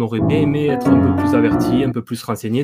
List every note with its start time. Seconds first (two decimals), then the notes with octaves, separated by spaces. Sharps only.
0.18 A1 G2 E3
0.68 B3
0.85 G1 F#2 C#3 C#4
1.18 D4
1.50 B1 A#2 F3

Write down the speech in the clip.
aurait bien aimé être un peu plus averti, un peu plus renseigné.